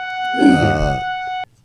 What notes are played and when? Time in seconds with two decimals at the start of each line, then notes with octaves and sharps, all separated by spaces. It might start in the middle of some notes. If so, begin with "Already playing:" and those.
Already playing: F#5
0.76 F#5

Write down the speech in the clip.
어,